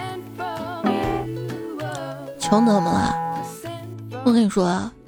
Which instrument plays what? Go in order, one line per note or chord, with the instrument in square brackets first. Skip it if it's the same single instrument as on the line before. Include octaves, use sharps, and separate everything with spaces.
[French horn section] E2 G4 [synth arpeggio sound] G#3 B3
[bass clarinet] E3